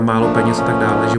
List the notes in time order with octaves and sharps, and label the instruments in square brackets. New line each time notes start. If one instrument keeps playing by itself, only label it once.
[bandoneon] A#2 F3 A3 D4
C#4
A#3
C#4